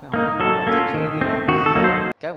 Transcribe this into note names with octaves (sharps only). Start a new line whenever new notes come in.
A#3 D#4
F#3 A4
A#3 C#4 F4
D#3
A3 C4
D#3 F#4
A4
F#3 A#3 D#4
C5